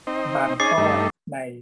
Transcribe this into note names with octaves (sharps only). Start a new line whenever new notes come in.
C4 D#4
C#4 D#4 G#4 D6 A6 C7
G2 A3 D#4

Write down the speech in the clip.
บางข้อใน